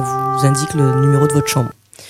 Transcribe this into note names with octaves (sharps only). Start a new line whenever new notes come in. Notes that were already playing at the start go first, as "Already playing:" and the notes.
Already playing: G4
A4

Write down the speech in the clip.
vous indique le numéro de votre chambre.